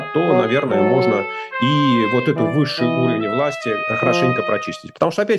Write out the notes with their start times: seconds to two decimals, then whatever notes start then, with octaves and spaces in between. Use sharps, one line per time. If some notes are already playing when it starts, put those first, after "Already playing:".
Already playing: G#4
0.28 F#3
0.70 F#3 A4
1.52 C5
2.36 E3 D5
2.78 E3 D#5
3.19 E5
3.61 D#5
4.02 F3